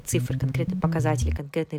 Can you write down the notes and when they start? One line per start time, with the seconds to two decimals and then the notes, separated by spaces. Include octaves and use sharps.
0.13 B2
0.30 C3
0.42 C3
0.54 C3
0.68 F#3
0.84 E3
0.99 B2
1.21 D#2